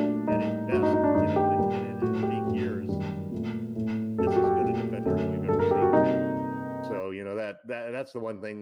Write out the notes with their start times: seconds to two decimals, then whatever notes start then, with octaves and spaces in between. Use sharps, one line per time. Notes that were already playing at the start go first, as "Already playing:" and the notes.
Already playing: A#2 F#3 A3 D4
0.27 A2 G3 A#3 D#4
0.72 G2 F#3 A3 F#4
0.83 D#4
0.93 D#4
1.04 D4
1.15 G2 D#3 A3 D#4
1.36 G4
1.59 A#2 G3 A#3
2.02 A2 F#3 A3 F#4
2.23 G4
2.45 G2 F#3 A3
2.89 F#2 D#3 G3
3.31 A#2 A3
3.75 A2 A3
4.18 F#2 F#3 A#3 A4
4.27 G4
4.36 F#4
4.44 G4
4.62 A#2 A3
5.06 F#2 D3 A3 A4
5.48 G2 F#3 A#3 A4
5.59 A#4
5.71 G4
5.82 F#4
5.92 C3 G3 A#3 D#4